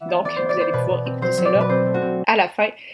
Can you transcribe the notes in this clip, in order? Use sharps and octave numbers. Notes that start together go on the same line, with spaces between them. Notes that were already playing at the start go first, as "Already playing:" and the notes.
Already playing: E3 E5 F#5
B3
B3 D5
B3 C5
D5
B3 C5
B2 B4
B2
C4
F#3 C5
F#3
D5
B2
B4
C4 C5
A3
F#4
C4